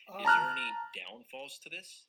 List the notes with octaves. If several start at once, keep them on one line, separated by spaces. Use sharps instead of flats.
A5 A#5 F6 F#6